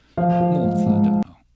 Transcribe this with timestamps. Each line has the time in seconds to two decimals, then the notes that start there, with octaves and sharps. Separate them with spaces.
0.17 F3 F5
0.40 F3
0.63 G#2
0.86 G#2